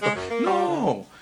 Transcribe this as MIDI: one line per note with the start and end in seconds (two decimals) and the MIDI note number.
0.03 0.14 56
0.15 0.25 42
0.30 0.42 58
0.46 0.66 55
0.67 0.81 50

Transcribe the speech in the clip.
Con... No,